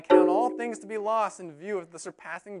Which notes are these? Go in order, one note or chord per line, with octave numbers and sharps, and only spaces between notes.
D#4 F#4 G#4 C5 C#5 A5